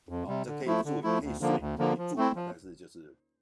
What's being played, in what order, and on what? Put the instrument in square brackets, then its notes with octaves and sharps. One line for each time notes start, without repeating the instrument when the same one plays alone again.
[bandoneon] F2
C3 G3
D3
F3 A3 E4
D3
F3 A3 E4
D2
D3 F3 A#3
D2
D3 F3 A#3
F3
A3 C4 E4
F3